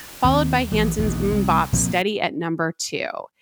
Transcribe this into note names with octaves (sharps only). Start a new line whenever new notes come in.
D#2 C4
A#1 E3 F#3
E1 A#1 D#2
C2
A#2 F3 A#3 C4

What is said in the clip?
followed by Hanson's MMMBop Steady at number two.